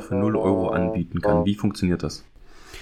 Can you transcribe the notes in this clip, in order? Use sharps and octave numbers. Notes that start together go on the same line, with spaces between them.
B2
A2
G#2